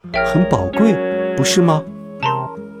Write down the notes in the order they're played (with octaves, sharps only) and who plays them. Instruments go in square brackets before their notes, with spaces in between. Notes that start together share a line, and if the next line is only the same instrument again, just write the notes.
[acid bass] A#1 [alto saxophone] A#4 [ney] C#5 [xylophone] E5 G5 F6
[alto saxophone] F#3 [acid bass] C#4 [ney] C#5
[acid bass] C3 [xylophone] A5 A#5 C6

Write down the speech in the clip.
很宝贵，不是吗？